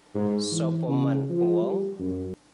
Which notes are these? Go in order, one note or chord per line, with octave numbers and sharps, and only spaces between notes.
G#2
E3
C#3
F3
G3
F#2